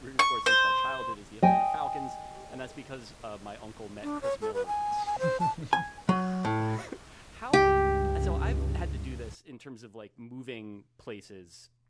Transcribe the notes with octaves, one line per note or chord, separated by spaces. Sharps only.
C#6
C5
D#5 G5 G#5
D4
C#5
A4
B4
G#5
G#5
C5
A5
G#5
F#3
A2
C#2 G2 G4